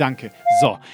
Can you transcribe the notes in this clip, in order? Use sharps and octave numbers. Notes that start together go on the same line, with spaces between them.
F5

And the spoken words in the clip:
danke. So,